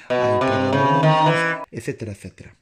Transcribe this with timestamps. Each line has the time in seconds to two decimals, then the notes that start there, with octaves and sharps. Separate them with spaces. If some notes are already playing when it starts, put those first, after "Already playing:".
0.10 B2
0.41 C3
0.73 C#3
1.03 D#3
1.26 E3